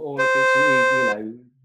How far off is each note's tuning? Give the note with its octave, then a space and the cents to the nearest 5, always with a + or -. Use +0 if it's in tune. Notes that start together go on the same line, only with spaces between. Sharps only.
C5 -5